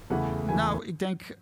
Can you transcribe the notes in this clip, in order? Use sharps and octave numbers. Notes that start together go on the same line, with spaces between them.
E2 C#3 E3 A3 F#5
E2 C#3 E3 A3 G#5